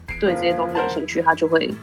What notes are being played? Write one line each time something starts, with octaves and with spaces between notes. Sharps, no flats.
C7 D7
F#1 F3 A#3 F5
A#4 C5 F#5 A5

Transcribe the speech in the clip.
对这些东西有兴趣，他就会